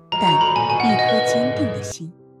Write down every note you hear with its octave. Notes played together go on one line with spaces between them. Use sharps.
F3 G#3 A#5
D#3 F#3 A#5
D3 F3 B5
A#2 D3 G#5
B2 D#3 G#5
F#5
B2 D#3 D#5
D#5
B4
D#5
A#2 D3
A#2
G#2